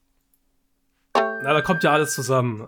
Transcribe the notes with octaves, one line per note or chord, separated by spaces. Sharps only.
A3 G4 C#5 G6